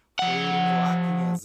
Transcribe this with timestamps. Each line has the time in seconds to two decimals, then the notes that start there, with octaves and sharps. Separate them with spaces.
0.19 F3 F#5